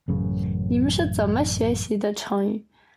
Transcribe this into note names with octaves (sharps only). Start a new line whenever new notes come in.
A1 F#2 C#3